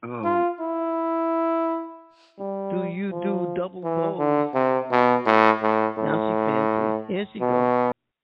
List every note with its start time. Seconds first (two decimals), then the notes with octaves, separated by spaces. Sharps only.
0.24 F4
0.60 E4
2.39 G3
3.11 F3
3.84 E3
4.18 D3
4.54 C3
4.91 B2
5.26 A2
5.62 A2
5.98 A2
7.41 B2